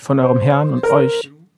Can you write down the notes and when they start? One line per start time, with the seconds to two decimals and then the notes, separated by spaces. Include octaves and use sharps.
0.22 C5
0.83 A#4
0.99 A#4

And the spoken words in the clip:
von eurem Herrn und euch